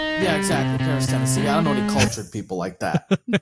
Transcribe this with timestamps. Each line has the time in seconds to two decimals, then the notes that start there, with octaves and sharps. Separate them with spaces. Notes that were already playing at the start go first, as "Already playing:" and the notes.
Already playing: D#4
0.22 G3
0.51 C3
0.80 C3
1.08 C3
1.37 G#3
1.66 G#3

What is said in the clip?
Yeah, exactly Paris, Tennessee. I don't know any cultured people like that.